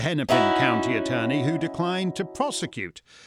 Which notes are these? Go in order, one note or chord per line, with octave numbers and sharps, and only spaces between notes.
C#4 D#4 E4 F#4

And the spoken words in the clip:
Hennepin County attorney who declined to prosecute